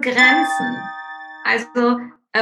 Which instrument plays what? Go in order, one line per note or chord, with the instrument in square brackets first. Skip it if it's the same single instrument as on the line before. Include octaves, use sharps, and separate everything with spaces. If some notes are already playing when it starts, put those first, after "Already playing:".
[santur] D#4 G5 C#6 [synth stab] A6